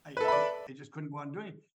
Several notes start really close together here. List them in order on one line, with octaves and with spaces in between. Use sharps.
B4 A4 E5 B5 D5